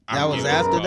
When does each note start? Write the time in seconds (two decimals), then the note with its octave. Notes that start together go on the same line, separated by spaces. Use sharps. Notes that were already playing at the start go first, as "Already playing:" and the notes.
0.13 F#2 G#4
0.33 B3
0.44 A#4
0.51 F#2 B4
0.60 A#4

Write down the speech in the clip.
That forget was after called.